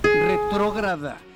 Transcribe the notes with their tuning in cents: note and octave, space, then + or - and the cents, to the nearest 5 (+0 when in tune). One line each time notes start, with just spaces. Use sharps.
G#4 +15